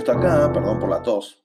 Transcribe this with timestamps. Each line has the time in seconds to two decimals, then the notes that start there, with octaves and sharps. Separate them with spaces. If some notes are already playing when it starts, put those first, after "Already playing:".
Already playing: A4
0.13 E1 E2 C3 F3